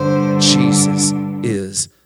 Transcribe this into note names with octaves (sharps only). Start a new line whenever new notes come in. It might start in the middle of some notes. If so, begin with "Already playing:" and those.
Already playing: G2 D3 C5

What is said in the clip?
Jesus is